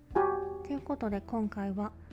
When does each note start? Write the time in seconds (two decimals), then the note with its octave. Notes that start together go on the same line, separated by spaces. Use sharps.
0.15 F#4 G4 G#5